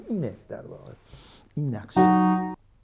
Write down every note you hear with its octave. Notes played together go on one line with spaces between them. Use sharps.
F#3 D#4 F#4